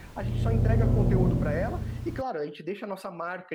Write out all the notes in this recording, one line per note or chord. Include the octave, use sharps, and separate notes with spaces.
F1 A#1